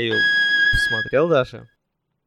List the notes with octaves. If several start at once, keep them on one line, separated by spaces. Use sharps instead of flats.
G#6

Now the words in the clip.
ее посмотрел даже